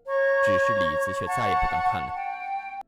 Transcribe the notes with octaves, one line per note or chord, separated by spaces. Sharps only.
C#5 A#5 C#6
F#5 A5 C#6
G5